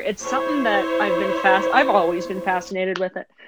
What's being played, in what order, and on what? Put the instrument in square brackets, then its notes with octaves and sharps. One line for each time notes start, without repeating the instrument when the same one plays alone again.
[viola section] E4 C5 C#5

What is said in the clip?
It's something that I've been fast. I've always been fascinated with it.